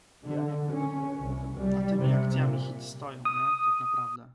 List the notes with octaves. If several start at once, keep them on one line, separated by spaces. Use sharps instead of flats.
D3
C#4
C2
G3
C3
A#2
D#6